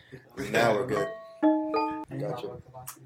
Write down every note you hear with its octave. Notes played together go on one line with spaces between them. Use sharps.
E5 C#6
D#4 D#5
A4 A5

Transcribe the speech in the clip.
Now we're good. And Gotcha.